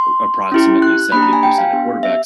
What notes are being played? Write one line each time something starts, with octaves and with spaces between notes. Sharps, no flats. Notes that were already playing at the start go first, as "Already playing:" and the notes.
Already playing: C6
C#4 E4 G4
F#6
A#3 D4 G4 B5
A#5
G#5
G5
F5
B3 D4 G4
E5